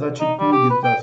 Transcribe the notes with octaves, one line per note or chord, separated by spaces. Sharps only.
D#4
G3
G4
B4
G5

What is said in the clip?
atitudes das